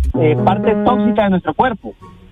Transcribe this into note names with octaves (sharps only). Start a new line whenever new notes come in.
B2
G#3
G#3
G#3